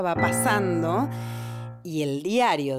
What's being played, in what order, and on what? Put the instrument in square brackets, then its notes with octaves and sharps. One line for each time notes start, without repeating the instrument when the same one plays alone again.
[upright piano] A#1 A#2 B6